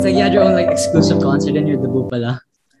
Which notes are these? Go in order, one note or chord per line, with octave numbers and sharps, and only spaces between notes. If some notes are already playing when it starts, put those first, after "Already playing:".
Already playing: G1 F2 C3 D5
F5
D5
E5
D5
G1 G2 E3 G3